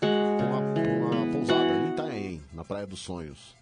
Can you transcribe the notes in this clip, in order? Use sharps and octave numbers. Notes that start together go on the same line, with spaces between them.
G#3 F#4 F#5
C#3
E3
B3
E3 F#4 F#5